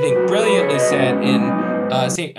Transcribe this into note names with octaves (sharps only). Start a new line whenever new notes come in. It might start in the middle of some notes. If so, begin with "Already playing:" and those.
Already playing: B4
F#2
F#4
F#3
G#4
F#3 B4
B2 G#4 C#5
F#3 B4 D#5
G#2 C#4 F#4
D#3 B3 D#4
B2 G#3 C#4
F#3 B3 D#4
G#2 B3 D#4
G#2
F#3